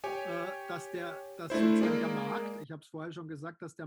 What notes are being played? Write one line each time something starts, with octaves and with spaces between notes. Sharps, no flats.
G4 C#5 G#5
A3 D4 E4 C5
G#3 A#3 G#4 D5